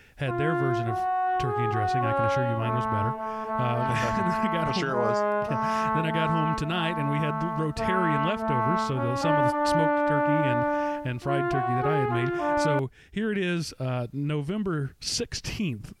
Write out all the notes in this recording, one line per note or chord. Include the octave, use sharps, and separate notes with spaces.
F4
F#4
G#4
F#4
C#4
A3
A3
A3
A3
G#3
A3
A3
A3
A3
A3
C#4
D4
D4
F4
F#4
G#4
F4
D4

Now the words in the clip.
had their version of turkey and dressing. I can assure you mine was better. Um, I got I'm home, sure it was. yeah. Then I got home tonight and we had Rotarian leftovers, so the some of the smoked turkey and and fried turkey that I had made. So here it is, uh, November sixteenth.